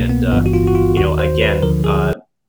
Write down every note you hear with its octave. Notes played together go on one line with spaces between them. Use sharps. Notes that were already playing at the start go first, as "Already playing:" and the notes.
Already playing: C2 B2 A#3
B3
G1 G2 E3 B3
F#4
F4
F#4
F4
D#2 D#3 F#4
C5
B4
D2 D3 F3 A#4
G#4